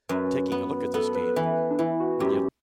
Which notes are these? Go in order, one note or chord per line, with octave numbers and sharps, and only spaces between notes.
F#2 B4
B3
B3 A4
B4
E3 B4
D4
E3 E4
F#4
F#2 G4